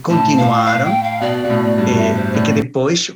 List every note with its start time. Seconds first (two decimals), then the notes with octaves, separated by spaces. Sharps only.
0.09 A2 A5
0.38 F5
0.65 F5
0.84 G5
1.03 F5
1.21 B2 D5
1.45 B2
1.50 A2
1.78 G2
1.97 E5
2.15 C5
2.34 A2 D5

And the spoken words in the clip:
continuaram e, e, que depois